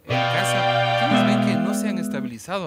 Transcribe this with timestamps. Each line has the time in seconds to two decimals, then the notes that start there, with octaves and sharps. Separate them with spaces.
0.10 B2 D5 F5 G5
1.11 G#3 B3 E5